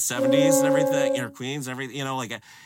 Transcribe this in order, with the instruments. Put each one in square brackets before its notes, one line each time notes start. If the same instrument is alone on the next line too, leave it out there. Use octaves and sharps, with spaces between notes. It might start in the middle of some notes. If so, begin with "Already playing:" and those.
[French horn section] C#4 [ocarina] C5